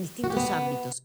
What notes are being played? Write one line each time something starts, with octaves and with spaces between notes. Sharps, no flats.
F#4
G4
B3